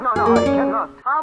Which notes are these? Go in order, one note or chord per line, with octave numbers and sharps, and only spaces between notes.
G#4
A#3
D5
C#4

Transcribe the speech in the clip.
No, no, I cannot. How